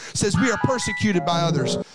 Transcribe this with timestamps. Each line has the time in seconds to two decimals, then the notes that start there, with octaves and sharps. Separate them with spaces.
0.34 A5 D6 D#6 F6 F#6 G#6
0.61 G#5 B5
0.82 B6
1.14 C#4 F5
1.33 D#3 F3
1.57 F#3 B3 G#4 A#4 D5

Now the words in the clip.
It says we are persecuted by others,